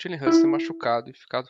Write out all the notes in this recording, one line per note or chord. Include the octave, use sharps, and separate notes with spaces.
E4